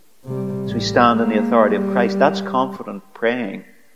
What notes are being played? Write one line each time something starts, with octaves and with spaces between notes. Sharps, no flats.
C3 G3
A1 G3
G#3 A#3
G3